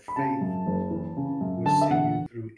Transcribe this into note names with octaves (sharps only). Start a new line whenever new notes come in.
B5
C#3 A5
F#2
F#1
E3
C#3
F#2
D3 A5
E5
E2 F#5